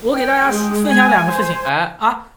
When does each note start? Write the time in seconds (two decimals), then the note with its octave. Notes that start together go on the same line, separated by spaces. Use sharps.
0.16 G5
0.47 G#3
0.88 G#5
1.30 C5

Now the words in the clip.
我给大家说分享两个事情哎，啊。